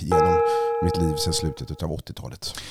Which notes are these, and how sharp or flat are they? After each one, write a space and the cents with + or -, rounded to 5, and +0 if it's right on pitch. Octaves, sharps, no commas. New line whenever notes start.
A#4 +0 G#5 +5 E6 -25